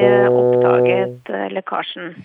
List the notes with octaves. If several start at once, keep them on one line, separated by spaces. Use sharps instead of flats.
B2